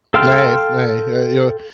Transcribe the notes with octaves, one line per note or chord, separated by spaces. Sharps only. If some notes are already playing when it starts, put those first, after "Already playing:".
A4 F5 G5 C6 F6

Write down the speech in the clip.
Nej, nej, jag, jag,